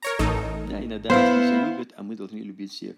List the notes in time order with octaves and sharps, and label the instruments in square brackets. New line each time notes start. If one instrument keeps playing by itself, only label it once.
[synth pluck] A#4 C#5 A#5
A1 D#4 A4
[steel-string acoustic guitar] B3 E4 [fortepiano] C5 F5